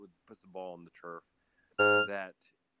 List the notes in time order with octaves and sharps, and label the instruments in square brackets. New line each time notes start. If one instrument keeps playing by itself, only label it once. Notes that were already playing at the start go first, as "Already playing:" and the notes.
[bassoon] G#2 [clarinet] F6